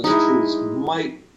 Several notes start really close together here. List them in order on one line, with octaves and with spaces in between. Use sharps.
D#4 G#3 E4